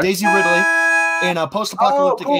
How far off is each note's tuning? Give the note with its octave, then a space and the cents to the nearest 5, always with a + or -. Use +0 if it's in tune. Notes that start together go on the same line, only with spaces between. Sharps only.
E4 +0 G#5 +0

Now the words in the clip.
Daisy Ridley in a post apocalyptic Oh, cool.